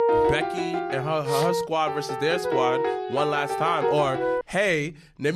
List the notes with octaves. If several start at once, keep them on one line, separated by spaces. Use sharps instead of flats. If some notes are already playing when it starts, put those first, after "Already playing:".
Already playing: A#4
D#4 F4
E4 F#4
F4 G4
E4 F#4
F4 G4
F#4 G#4
A#4
G4 A4
G4 A4
F#4 G#4
B4
E4 F#4 A#4
F#4 G#4
G4 A4
G4 A4
G4 A4
G4 A4
F#4 G#4 A#4
F4 G4
E4 F#4 B4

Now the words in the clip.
Becky and her, her her squad versus their squad one last time, or hey, let